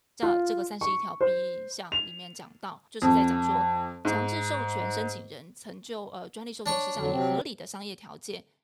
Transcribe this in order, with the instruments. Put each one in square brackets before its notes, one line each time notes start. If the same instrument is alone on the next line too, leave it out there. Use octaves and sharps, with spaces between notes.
[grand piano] F4
C#6
C5
F7
[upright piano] F2
G#2
[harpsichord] D4 C#5 C#6
[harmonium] F2 D3 F#3
C3 F#3 C4